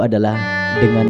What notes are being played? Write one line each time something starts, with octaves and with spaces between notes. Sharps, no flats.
G2 F#3 D4
G#4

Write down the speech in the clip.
adalah dengan